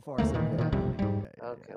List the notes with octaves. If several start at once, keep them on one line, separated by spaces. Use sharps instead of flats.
D#2 D3 A3 A#3
A#2 D#3 E3
A#2 D#3
B1 F2 C3 G3
G#2 G3